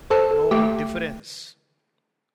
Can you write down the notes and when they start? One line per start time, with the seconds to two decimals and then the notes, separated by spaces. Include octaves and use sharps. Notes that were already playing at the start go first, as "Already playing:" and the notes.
0.10 A4 C5
0.31 A4
0.51 A3 G4